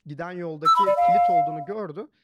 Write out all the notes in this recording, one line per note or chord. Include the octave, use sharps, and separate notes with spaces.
E6
B5
D5
F5